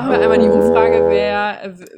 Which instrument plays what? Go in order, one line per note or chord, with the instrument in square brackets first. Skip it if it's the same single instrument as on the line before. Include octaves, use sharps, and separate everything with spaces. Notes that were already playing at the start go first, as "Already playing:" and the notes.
[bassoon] E2